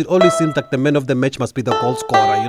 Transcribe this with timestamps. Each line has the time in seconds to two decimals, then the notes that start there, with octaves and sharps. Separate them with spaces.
0.21 E5
1.71 A4
2.14 G4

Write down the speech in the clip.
it always seems like the man of the match must be the goal scorer. You